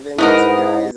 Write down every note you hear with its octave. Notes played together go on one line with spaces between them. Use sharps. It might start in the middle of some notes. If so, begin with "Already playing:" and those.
G#2 B3 D#4 E4 A#4 D#5 F#5